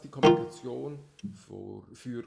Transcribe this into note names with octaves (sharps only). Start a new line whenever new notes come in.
D#3 A#3 F4